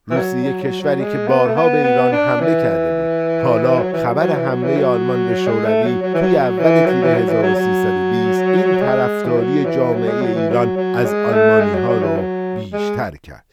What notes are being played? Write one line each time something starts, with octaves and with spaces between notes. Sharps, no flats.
E3
F#3
F#3
F#3
F#3
G#3
B3
A3
B3
B3
D4
E3
F#3
E3
F#3
F#3
E3
F#3
E3
F#3
G#3
A3
F#3
F#3
E3
F#3
F#3
E3
F#3
E3
F#3
E3
F#3
F#3
G#3
E3
F#3
E3
F#3
G#3
F#3
E3
F#3
F#3
G#3
A3
G#3
F#3
F#3
E3
F#3
G#3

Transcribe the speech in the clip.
روسیه کشوری که بارها به ایران حمله کرده بود. حالا خبر حمله آلمان به شوروی توی اول تیر 1320 این طرفداری جامعه ایران از آلمانی ها رو بیشتر کرد.